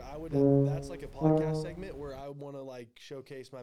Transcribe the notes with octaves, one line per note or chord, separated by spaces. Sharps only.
C#3
D#3